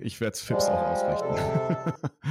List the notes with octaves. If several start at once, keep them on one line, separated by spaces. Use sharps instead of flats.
F3 G3 G#3
C3 A4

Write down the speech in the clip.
Ich werde es FIPS auch ausrichten.